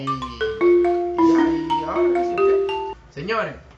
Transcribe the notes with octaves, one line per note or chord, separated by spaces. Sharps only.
D6
C6
A4
F4
F5
E4
D4
A#5
F4
F5
G4
A5